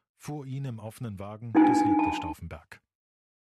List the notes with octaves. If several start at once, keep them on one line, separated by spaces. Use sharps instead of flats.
D4 D#4 G#5
A5